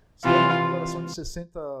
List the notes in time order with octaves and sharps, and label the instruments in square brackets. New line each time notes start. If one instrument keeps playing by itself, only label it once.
[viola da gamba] C3 E3 [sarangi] F4